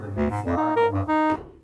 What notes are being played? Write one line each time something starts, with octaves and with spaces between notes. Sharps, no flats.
D2
G#2
F2
D#4
A#4
G2
D#4